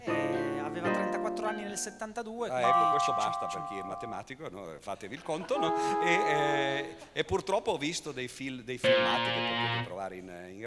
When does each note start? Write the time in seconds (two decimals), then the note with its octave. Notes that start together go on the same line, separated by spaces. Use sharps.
0.07 A2 F3 D4 D#5
0.32 F#4 G4 C6
0.84 G3 A#3 D4 F4 C5 D#5
1.44 F#5 G5
2.63 F5 G5 C6 D6
5.54 E4 G#4
8.84 A#2 C5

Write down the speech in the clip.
Eh. Eh, aveva 34 anni nel 72. Ah, ecco, questo basta per chi è matematico, no? fatevi il conto, no? e, eh, e, purtroppo ho visto dei, fil, dei, filmati che potete trovare in, in